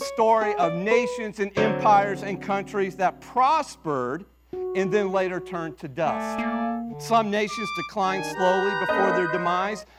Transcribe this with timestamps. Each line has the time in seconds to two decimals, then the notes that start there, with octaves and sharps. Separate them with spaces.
0.01 C#5
0.41 G#4
0.62 D5
0.91 B4
1.57 D3 F#3 C4
4.53 F#4
6.05 A3 A4 D5 G#5
6.38 A#3
6.85 D3
7.50 D6
8.03 D#3 D4 G#5
8.34 G4 B4 A#5 G6
8.89 A#3 C#4 A4 D#5
9.29 F#3 C6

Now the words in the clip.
story of nations and empires and countries that prospered and then later turned to dust. Some nations declined slowly before their demise.